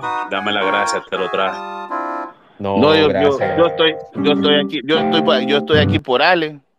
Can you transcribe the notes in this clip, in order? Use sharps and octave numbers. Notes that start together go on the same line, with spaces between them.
D#4 F#4 B4 D#6
F#5 G#5
F4 A#4 C#5 G5
F#4 G#4 E5 G#5
G3 F4 A5 D#6
C4 D4 E4 F4
A#4 C5 D#5 F5 G5
G3 C#4
A3 D#4 G4 C5 F5 G5
C2 G2 D3 F#3 G3 B3